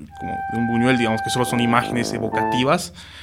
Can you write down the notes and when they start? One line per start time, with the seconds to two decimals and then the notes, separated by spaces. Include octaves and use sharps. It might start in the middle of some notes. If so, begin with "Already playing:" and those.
0.12 G5
1.46 D2
1.82 G#1
2.32 A2 A5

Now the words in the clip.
como de un Buñuel, digamos, que solo son imágenes evocativas,